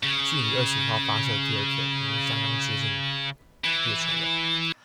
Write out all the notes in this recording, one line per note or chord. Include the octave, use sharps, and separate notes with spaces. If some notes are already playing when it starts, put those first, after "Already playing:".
C#3
E3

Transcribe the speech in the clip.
距离二十五号发射的第二天已经相当接近月球了。